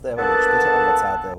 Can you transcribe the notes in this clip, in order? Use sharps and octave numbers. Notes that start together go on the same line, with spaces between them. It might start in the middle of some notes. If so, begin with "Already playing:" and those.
A#3 B3 D4 A4 F#5 A5